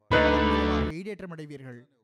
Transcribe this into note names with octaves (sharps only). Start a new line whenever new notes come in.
D2 D3 D#4 B4 B5